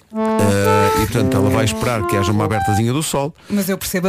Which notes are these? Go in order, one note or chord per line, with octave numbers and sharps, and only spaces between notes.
A3
A4
C3
A3
F4
D#3
G5